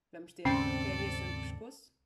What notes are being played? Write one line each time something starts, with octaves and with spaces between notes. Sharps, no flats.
D#2 G#2 C#3 C4 C#4 A4 D5